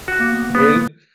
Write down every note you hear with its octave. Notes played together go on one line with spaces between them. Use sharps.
F#4
A#3
B3
A#3
B3